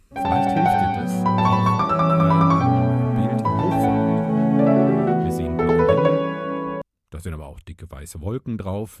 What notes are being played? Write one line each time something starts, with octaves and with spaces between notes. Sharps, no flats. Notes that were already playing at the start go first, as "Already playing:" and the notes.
A2 G3 C#4 G5
A5
F#5
G5
F#5
G5
F#5
G5
A2 F#3 B3
B5
A5
C#6
B5
C#6
E3 G3 C#4 D6
E6
D6
E6
D6
B5
D6
C#6
B2 A3 C#4 G5
A2 E3 A3 C#4 B5
A5
G5
F#5
C#3 E3 A3 C#4
D5
E5
F#4
G4
G4
E3 B3 F#4
A4
A4
B4
E3 G3 C#4 C#5
B4
C#5